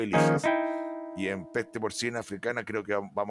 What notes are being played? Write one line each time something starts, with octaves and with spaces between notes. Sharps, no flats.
D#3 F3 A#3 C#4 D#4 G#4
D#4 E4 G5